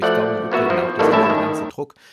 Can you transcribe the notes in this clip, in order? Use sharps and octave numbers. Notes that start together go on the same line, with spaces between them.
F3 A3 F#4 D5 F#5
A#3 B3 F#4 E5
F3
G#1 D#3 E3 G3 A#3 A4
A1 A2 C#4 E4 E5 A5
D#3